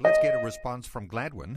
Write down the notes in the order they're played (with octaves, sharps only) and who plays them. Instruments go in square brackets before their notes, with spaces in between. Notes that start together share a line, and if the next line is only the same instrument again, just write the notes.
[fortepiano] D#5